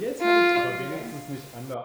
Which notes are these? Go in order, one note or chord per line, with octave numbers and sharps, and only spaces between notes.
F4